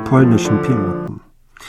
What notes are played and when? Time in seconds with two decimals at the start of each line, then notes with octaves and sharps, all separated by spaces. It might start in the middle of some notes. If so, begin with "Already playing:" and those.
Already playing: A2
0.18 F3
0.45 D3
0.72 F3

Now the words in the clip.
polnischen Piloten.